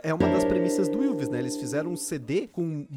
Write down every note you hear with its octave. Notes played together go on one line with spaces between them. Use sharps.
D4 E4 G4 A#4 C5 C#5